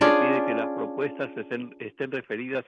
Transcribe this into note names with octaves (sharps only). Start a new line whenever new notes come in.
C#4 D4 F4 G#4